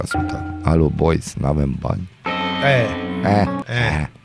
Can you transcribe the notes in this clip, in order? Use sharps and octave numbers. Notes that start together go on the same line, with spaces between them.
F2 F6
B1 F#2 C4 A4 D#5
C#4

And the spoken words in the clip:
Alo, boys, n-avem bani. E, Eh, eh,